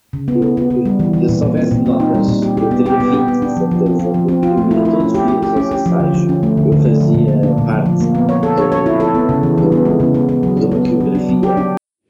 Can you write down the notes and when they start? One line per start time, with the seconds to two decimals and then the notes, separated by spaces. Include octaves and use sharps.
0.13 C#3
0.28 B3
0.42 B3
0.57 B3
0.70 B3
0.86 G3
1.00 E3
1.14 E3
1.29 A#2
1.42 A#2
1.57 C4
1.71 A#2
1.86 C4
2.00 D#4
2.15 G3
2.28 A#2
2.42 G4
2.57 G4
2.71 B3
2.86 G4
3.00 B3
3.14 G4
3.28 B3
3.42 D4
3.57 F3
3.72 F3
3.86 C4
3.99 F4
4.14 F3
4.28 C4
4.43 F4
4.58 A3
4.71 E4
4.85 E4
5.00 C#4
5.15 G4
5.28 G4
5.43 G4
5.56 C#4
5.71 G4
5.86 F3
6.00 D3
6.14 F3
6.29 C#4
6.43 A3
6.57 D3
6.72 D3
6.85 A3
7.00 F3
7.14 A#2
7.28 A#3
7.43 D4
7.58 A#2
7.72 F3
7.86 F3
8.00 A#3
8.15 B3
8.29 C#5
8.43 A4
8.58 C#5
8.72 C#5
8.86 E4
9.00 A4
9.15 B3
9.29 C#3
9.43 E3
9.58 E3
9.72 B3
9.85 G#3
10.00 C#3
10.14 B3
10.29 B3
10.43 F#3
10.57 D4
10.72 B3
10.86 B3
11.00 F#3
11.15 D4
11.29 F#3
11.43 G4
11.57 D4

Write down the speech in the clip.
Eu, eu, se houvesse notas, eu teria 20, de certeza, porque eu ia todos os dias aos ensaios eu fazia parte do, do, de uma coreografia